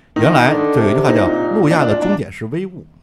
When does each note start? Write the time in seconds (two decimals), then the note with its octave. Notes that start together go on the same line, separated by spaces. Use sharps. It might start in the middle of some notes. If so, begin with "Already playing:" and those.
0.16 D#3 D#4
0.47 D3
0.78 C3
1.09 A#2 D#4
1.71 D4
1.82 D4
2.02 D4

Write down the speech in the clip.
原来就有一句话叫“路亚的终点是微物”，